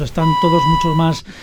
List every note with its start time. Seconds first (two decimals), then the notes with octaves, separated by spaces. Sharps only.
0.20 B5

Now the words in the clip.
están todos mucho más,